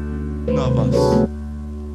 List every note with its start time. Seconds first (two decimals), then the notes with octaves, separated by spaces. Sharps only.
0.13 C#4
0.48 D3 D#3 A3 B4 C5
0.65 C3 G3
0.79 F#3 G#3 A3 B3
0.93 D4 F#4 G#4 A4 B4 C#5
1.11 F3 A3 B3 C4 G4